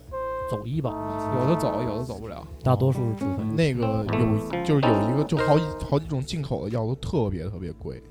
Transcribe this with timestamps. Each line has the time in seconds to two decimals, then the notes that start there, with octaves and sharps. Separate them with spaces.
0.13 C5
0.85 A3 D#4
2.95 G3
3.21 C#4
3.39 A2
3.83 C4
4.09 E2 A3
4.50 C#2 F3
4.83 C4 C#4 D#4 E4 A4
5.37 D#4 A#4 C5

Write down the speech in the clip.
走医保吗？有的走，有的走不了。大多数是自费。那个哦有就是有一个就好几好几种进口的药都特别特别贵。